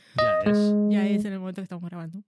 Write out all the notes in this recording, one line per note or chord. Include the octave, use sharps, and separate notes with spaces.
D#5
G#3